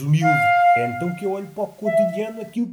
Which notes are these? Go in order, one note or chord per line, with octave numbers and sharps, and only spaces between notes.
F5
E5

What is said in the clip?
humilde. É então que eu olho para o cotidiano, aquilo